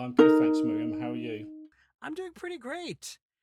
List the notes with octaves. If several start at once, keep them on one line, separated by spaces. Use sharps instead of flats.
D#4 A#4